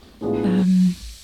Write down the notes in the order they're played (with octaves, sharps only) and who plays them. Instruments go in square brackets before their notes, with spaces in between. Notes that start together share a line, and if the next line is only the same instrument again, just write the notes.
[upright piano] A2 G#3 B3 D4 F4